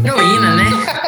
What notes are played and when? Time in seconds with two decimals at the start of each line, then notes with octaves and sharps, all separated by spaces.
0.18 G4 D#6
0.35 A2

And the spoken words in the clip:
Né? Heroína, né?